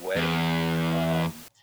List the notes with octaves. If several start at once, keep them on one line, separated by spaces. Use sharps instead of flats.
E2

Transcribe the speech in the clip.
wedding um,